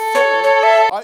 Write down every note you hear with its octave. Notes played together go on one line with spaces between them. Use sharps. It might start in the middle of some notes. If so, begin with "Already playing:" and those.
Already playing: A4
C#5
C#5
E5